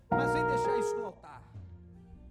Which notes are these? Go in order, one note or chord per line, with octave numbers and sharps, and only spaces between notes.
B1 A#4 F5 A#5
G#4